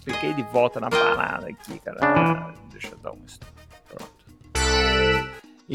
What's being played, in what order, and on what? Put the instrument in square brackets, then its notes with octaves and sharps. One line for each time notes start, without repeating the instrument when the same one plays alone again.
[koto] G#4 D#5
A#3 F4 D#5 G5
[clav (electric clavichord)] C#3 D4
[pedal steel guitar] E3
[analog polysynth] C2 A4 F#6 B6 D7 E7